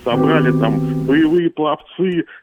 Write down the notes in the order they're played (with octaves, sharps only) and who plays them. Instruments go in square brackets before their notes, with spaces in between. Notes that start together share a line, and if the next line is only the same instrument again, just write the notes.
[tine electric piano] D#3 B3 C4 F#4 G4 B4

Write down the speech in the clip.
собрали, там, боевые пловцы,